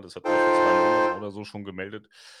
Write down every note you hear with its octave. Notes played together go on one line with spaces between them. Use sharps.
D#4 F4 A4 C5 G5